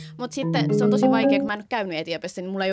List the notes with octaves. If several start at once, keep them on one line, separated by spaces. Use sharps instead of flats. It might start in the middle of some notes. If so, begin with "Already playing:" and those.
Already playing: D#3
E3 E4
D3 D4
G#3 G#4
G#3 G#4
C4 C5
C#4 C#5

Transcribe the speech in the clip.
Mutta sitten se on tosi vaikea, kun mä en ole käynyt Etiopiassa, niin mulla ei